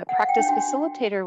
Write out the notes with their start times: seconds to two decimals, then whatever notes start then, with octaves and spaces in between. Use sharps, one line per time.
0.09 F#5
0.19 F5
0.29 G5
0.39 D4
0.49 F#4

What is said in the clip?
a practice facilitator